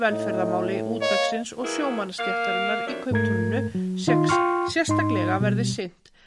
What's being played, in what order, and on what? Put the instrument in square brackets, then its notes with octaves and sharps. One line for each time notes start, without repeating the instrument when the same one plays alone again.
[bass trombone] A2 [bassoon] D#4
[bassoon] A#3 [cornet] C#5 [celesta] D#5 F5
[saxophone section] F#3 A#3 B3 E4 G#4
A#3 F5
F2 D#3 F#3 D4 E5
[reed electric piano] G#2 A3 A#4 G#6
F#3
D#3 D#4 F4 C6
F4 G5 C6 C#6 F6
G#2 D#4 C6
B2 G3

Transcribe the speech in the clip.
velferðamáli útveksins og sjómanastjættarinnar í kauptunnu sérstaklega verði synd